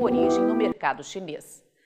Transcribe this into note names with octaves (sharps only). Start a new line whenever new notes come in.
B3
G4
B3
E4
G4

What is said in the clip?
origem no mercado chinês.